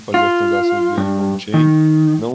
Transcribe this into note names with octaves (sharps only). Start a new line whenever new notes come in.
F4
G2
D#3